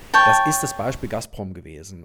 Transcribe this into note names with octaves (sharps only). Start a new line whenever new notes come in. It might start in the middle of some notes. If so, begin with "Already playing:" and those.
C#5 G5 A5